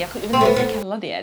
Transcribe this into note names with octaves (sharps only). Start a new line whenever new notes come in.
C4
A3
B3
B3